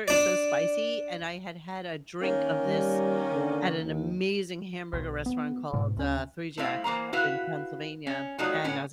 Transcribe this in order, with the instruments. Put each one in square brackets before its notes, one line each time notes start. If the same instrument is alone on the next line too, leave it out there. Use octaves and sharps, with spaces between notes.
[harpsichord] D4 D5
[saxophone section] D#3 A#3 C#4
[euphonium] G3
D3
D#2
[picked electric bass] B1
B3
G#2 B2
D2 C#4
[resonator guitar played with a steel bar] A3 C4 E4 F5
E3 A#3 C5 A#5
E4 F#4 B4 F5
C#4
F#3 G3 A3 D#4 F4 F#4
A2 B3 C#4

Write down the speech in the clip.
is so spicy, and I had had a drink of this at an amazing hamburger restaurant Mm. called uh, Three Jack up in Pennsylvania, and I was